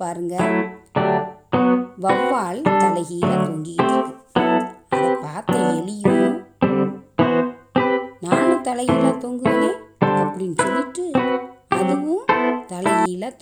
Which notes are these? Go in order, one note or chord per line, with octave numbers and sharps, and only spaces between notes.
F#3 A3 E4
D3 F#3 A3 D4 G4
F#3 B3 F#4
C4 F#4 B4
G3 D4 A4
D3 F#3 A3
A3 C4 G4 C5
F#3 B3 E4 A4
C4 G4 B4
F#3 B3 D4
G3 B3 E4 G4
D3 G3 C4
E3 B3 F#4 C5
C4 G4 B4
C4 E4 G4 C5
E3 A3 C4
A3 E4 B4
D3 G3 D4 A4 C5
C4 E4 B4
C4 F#4 B4
F#3 C4 G4
B3 E4 A4 C5
A3 E4 A4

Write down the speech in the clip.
பாருங்கள் வவ்வால் தலைகீழ தொங்கிக்கிட்டு இருக்கு. அதை பார்த்த எலியும் நானும் தலைகீழாக தொங்குவனே அப்படின்னு சொல்லிட்டு அதுவும் தலைகீழாக